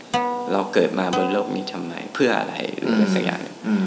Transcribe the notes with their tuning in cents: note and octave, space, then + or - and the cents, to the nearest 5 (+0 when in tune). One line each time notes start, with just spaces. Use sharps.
B3 -20
B3 +35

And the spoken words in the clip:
เราเกิดมาบนโลกนี้ทำไมเพื่ออะไรหรืออะไรสักอย่าง